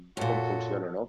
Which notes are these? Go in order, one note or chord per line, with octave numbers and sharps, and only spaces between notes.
F#2 A#2 F#4 A4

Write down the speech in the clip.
com funciona, no?